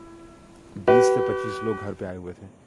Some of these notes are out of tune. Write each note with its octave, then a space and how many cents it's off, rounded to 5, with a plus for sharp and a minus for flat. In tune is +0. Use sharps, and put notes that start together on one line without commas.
G4 -45 B4 +0